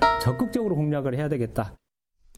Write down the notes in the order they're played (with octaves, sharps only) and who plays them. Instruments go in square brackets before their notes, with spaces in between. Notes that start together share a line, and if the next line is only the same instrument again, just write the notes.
[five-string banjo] A#4 E5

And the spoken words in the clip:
적극적으로 공략을 해야 되겠다.